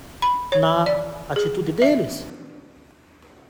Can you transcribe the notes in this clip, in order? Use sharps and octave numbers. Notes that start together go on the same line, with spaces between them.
B5
C#5
D5
G#4
E5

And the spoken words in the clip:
na atitude deles.